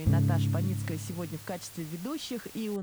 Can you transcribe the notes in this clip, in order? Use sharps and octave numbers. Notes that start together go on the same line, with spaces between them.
G#2 C#3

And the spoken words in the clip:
и Наташа Паницкая сегодня в качестве ведущих. И у